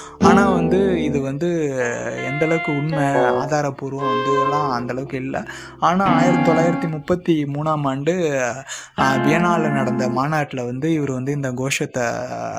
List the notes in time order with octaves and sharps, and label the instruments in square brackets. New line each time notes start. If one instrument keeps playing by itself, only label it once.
[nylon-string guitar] D#2 A3 B3 G4
[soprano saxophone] A3
F4
C#4
[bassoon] B2 [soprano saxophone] C#5
[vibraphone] D4 G#4 [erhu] C5
[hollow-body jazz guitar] F2 D3 B3 [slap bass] D#3 [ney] C#4 [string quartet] F5 G5 G#5
[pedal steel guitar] G#3 A3 F4 G6